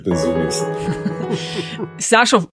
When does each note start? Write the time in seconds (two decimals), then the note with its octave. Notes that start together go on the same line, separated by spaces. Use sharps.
0.11 E3 C#5
0.23 G#4
0.35 E3 G#4
0.47 F#4
0.60 D#3 G#4
0.85 D#3
1.10 E3
1.23 F#4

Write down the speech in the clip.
penzionist. Sašo,